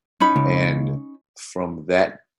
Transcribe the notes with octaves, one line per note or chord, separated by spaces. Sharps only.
C#4 D#4 B5
C#2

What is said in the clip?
and from that